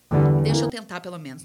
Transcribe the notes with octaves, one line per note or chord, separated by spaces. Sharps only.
E2 D3 E3 G3
E3 A#3